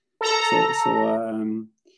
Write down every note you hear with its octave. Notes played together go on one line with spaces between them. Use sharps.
A4 A#5